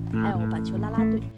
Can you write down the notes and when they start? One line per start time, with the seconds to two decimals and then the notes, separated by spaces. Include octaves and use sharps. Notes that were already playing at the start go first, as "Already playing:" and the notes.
Already playing: A1
0.13 A2
0.35 A2
0.55 A1
0.77 A1
0.98 A3